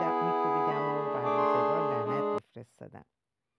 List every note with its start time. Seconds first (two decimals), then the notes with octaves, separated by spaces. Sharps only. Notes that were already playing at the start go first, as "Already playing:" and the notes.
Already playing: B3 E4 G#4
0.70 A3 D4 G#4 B5
1.26 D6
1.37 C6
2.04 G#3 D4 G#4